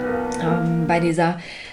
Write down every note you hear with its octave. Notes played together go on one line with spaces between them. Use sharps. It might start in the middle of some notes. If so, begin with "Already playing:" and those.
Already playing: B1 B3 B4
A#2 A#3
A#3 A#4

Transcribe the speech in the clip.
Ähm, bei dieser